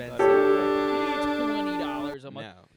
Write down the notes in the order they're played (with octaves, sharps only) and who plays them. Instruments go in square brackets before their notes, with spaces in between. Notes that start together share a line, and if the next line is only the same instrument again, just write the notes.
[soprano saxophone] D4 [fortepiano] G4 A4 C#5